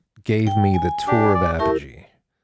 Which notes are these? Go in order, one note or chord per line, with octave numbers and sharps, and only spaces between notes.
G5
G#5
D4 G4
D5
A3 E4 G4 A#4